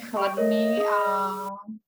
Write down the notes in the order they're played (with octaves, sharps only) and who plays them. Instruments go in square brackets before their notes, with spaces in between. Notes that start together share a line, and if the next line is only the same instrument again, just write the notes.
[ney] G5 [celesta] C#6
[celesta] A#4 C#5 [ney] D#5
[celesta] G#4 D#6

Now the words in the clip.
chladný a